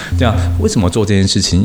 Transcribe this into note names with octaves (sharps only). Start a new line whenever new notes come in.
F2
F2